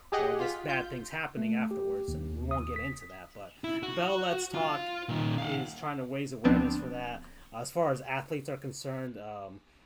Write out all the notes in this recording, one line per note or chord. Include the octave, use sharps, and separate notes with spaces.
G4 G#4 D#5 F#5
F4 B6
F4 G6
A3
G4
D#2
D#6
B6
E4
F#4
F4
A#2 D#3
F5 F#5
D2 F3 B3 C4 D4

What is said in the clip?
or just bad things happening afterwards and we won't get into that. But bell let's talk is trying to raise awareness for that. As far as athletes are concerned um,